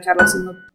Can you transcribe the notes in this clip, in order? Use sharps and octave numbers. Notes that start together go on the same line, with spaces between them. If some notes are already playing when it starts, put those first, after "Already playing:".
F#6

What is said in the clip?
charla si no